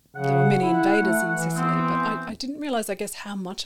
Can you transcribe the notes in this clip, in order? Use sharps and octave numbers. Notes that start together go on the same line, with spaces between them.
C#3 F#5
E4
A3
E3
B3 C4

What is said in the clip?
there were many invaders in Sicily, but I, I didn't realize, I guess, how much